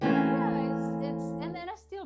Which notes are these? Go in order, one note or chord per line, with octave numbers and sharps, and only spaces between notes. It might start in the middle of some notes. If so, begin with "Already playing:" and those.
E3 A3 A#3 C4 C#4